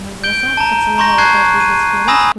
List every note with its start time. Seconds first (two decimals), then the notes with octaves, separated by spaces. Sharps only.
0.24 G6 D7 G7
0.57 A5 A#5
0.98 A#5 C6 C#6 G6 A#6
1.18 A5 C#6 F#6 G#6 C7
1.60 D#7
2.08 G#5 B5 D#6 E6 A#6 E7